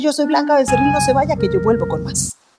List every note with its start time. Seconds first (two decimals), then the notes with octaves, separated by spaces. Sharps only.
0.21 D4
0.68 F#1 C2 G#5
1.37 A#4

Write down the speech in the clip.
Yo soy Blanca Becerril. No se vaya, que yo vuelvo con más.